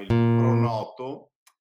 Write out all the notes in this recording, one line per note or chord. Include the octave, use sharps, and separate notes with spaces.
A#2